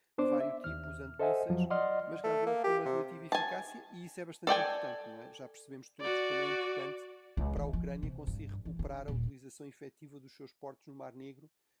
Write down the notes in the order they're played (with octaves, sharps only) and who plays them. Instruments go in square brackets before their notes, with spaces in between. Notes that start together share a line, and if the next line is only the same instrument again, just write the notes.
[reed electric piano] B3 D4 C5 D6
E5
D#2 F6
A4 C5 D#5 E5 F#5 G#5
F2 F3 F#3
D5 D#5 F#5 C6 F6
[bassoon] A3
A#3
G4
C3
[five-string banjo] G#5 A5
A4 D5 G5 G#5
[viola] F#4 D5
[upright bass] C#2
D#3
F3
C3
G2
E3
D3
D#1